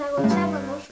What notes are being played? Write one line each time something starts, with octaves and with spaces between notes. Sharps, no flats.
C#3
A2
G2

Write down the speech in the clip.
agochaban os